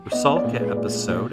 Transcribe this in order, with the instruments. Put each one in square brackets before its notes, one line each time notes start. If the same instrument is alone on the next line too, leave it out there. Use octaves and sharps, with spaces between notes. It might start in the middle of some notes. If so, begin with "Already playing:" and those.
[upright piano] B3 D#5
B3
D5
A#2
G#3 B4
A#2
G#3
A#2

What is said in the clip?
Rusalka episode,